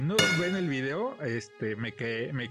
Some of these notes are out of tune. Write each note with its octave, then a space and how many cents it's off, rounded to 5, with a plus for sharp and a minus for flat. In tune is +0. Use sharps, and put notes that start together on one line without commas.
F#5 -45